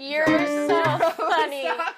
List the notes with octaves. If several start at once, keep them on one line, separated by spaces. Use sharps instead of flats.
A3 D#4 C5
D4
G#4
C3